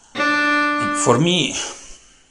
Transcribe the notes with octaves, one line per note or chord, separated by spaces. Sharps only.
D4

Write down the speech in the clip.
And for me,